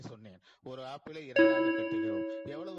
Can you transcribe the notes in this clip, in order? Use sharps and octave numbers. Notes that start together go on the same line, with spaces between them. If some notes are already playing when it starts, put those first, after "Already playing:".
E4 C#5